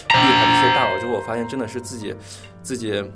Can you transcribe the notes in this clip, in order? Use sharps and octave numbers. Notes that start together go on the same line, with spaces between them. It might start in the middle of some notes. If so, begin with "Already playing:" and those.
C5 A#5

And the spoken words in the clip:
厉害的一些大佬之后，我发现真的是自己自己